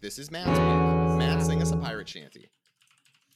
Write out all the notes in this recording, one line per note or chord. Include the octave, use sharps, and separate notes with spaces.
E2 D3 C#4 F#4